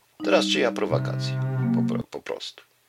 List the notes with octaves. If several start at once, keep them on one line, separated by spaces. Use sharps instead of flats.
G3 D#4
C3
F#3 A#3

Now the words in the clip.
Teraz czyja prowokacja? Po, po prostu.